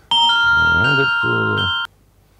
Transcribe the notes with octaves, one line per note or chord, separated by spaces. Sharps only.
A#5 G7
F6
F6
A#5
G6 F7
E6
C6
C6
G6 G7